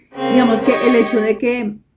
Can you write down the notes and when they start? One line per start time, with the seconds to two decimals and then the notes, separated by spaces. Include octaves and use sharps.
0.13 C#3 A#3 C4
0.62 G4 C#5 D#5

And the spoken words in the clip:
digamos que el hecho de que